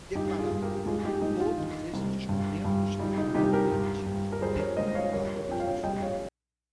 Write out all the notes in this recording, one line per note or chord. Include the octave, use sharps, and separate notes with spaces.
G2 D#4 G4
F4 G#4
G2
G4 A#4
G#2 F4 G#4
D#4 G4
G#2 D#4
F4
D#3
C2
G2
G2
G3 D#4
D#4
C2 D#4 G4
G4 A#4
G2
G2
A#4
G3 G#4 C5
A#4 C#5
C#2 C5 D#5
C#5 F5
G3 A#4 C#5
A#4 C#5
F2 G5
C#5 F5
G3 D#5 G5
C#5 F5